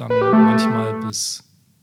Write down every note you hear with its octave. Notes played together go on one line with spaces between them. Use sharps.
B4
G4
A3